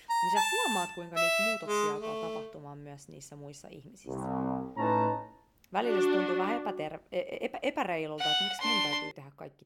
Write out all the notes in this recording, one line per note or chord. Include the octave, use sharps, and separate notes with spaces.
A#5
A5
E5
G#3
A3
C2
A2 C#4 D#4 B4 A5 A#5
D4 F#4
F#5
D4 C6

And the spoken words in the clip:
niin sä huomaat, kuinka niitä muutoksia alkaa tapahtumaan myös niissä muissa ihmisissä. Välillä se tuntuu vähän epäter- e, e, epä- epäreilulta, että miksi mun täytyy tehdä kaikki